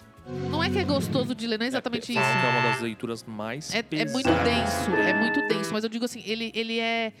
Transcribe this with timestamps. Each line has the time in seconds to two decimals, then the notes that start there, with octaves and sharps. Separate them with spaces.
0.22 F#2 C#3 B3 F#4 C5 F#5
0.82 A2 D3 D#3 F3 G#3
2.15 C3 A5
4.02 C#5
4.25 F2 C#3 E3 A#3 B4 E7 F#7
4.93 D#4 G#4 A5
5.50 E3 G4